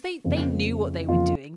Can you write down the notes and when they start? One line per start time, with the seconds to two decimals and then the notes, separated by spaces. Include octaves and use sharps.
0.24 F2 C#3 F3 A#3
1.09 F2 C#3 F3 A#3 F4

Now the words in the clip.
they, they knew what they were doing.